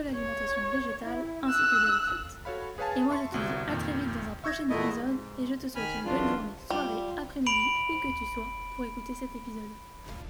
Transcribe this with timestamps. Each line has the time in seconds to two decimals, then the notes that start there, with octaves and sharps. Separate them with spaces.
0.15 C#5
1.04 E4
1.46 E6 F#6
2.45 F#4 A4 C#5 F5 B5
2.78 G#4 B4 C#5 F5 G#5 A5
3.10 E5 A5 C6 C#6
3.32 G1 C2 F#4
3.68 F2 A#2 D#3
4.44 E5 C#6 E6 G6 G#6 A#6
4.70 E2 A#2 A3 E4 D#5
4.94 G#2
5.75 D#3 G#5 B5 F6
6.05 F#2 C#3 E3 D4 F4
6.70 G3 F4
7.46 B5 D7 F#7